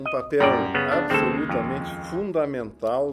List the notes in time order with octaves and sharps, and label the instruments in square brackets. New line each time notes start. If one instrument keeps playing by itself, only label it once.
[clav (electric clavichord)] D#5
[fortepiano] F#2 G3 [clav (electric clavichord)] A#2 D5
[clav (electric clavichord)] C#3 B3
[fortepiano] D4
[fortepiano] D#2 C#3 G#3 [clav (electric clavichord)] C4 A4
[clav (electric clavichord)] F2